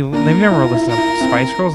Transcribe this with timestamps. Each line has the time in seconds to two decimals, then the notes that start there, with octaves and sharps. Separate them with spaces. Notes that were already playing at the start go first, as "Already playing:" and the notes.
0.12 A#3 D4 A#4
0.51 E4
0.62 F4
0.74 E4
0.85 F4 A#4
0.97 E4
1.08 F4
1.20 C4 E4